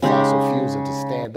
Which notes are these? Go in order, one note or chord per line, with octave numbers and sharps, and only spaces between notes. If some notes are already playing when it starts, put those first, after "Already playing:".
C#3 G#3 D#4 G4